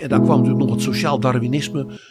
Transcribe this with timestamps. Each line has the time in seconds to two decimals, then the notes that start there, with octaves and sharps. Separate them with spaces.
0.10 B2 G#3 B3 E4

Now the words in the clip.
En daar kwam natuurlijk nog het sociaal Darwinisme